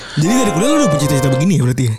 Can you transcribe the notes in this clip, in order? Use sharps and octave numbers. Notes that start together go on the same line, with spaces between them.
D3 G#3 C4 F4
D3 F3 G#3 C4 D5
A#2 F3 A#3 C5